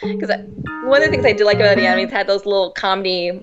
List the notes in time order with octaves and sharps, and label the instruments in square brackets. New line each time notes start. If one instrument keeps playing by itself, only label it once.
[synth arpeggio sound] G3 G#4 A4
[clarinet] D#4 [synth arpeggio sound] D#6 F6 A6
[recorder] G#4
[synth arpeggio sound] A#2 F#3 [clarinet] F5
[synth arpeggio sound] A#3 B3 [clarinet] D#5 [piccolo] A#6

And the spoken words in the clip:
Because one of the things I did like about the anime is had those little comedy